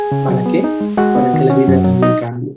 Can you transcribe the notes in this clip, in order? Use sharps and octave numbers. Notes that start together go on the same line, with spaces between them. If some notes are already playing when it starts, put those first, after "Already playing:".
Already playing: G#4 G#5
C#3
F#3
B3
D#4
G#3
G#3 F#4 F#5
B3
D#3
C#4
F#2
F#3
D#4 D#5